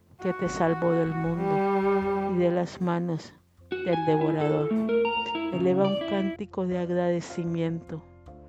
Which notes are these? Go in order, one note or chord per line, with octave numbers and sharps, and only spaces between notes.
F#4
G3
F#4
G#5
E4
A4
A3
A#4
A#5
E4
C#3
D5
E4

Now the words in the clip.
que te salvó del mundo y de las manos del devorador. Eleva un cántico de agradecimiento,